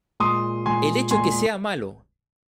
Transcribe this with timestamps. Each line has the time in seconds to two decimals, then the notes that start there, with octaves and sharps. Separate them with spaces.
0.20 A#2 G#3 C6 D#6
0.66 A#2 G#3 G#5 C6
1.11 A#2 G#3 G#5 C6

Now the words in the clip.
el hecho de que sea malo